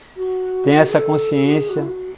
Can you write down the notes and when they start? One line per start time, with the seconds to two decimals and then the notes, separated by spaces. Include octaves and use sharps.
0.17 F#4
0.87 G#4
0.92 A4
1.31 A4
1.43 F#4
1.50 G#4
1.70 F#4
1.77 E4
1.85 F#4